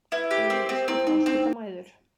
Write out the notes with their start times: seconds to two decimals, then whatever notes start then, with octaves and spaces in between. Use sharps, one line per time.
0.12 E4 B4
0.31 G4
0.50 C4 A#4
0.69 C4
0.88 C4 E4
1.07 C4 D#4
1.26 C4 D4